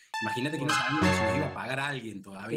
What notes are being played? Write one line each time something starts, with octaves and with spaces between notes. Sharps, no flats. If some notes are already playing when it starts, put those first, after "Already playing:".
A5
G#5 C6 D#6 E6 F#6 G6
F#2 F#3 C#5 A5 C7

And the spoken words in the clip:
Imagínate que no sabíamos si nos iba a pagar alguien todavía.